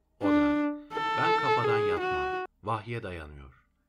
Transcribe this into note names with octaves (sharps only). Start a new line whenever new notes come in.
D4
A4
G#4
F#4